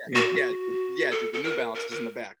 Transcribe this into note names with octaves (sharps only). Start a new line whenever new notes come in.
F#4
A4
A4
A#4
A#4
A#4